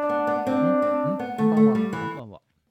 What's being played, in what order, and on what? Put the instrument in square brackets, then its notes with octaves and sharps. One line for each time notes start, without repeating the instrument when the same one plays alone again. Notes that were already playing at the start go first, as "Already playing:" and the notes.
Already playing: [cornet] D4
[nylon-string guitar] B3
B3
[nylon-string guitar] C4 [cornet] D4
[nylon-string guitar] C4
B3
A3
A3
G3
E3